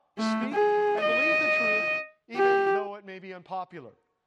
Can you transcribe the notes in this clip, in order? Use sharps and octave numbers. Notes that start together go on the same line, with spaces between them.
A3
G#4
D#5
G4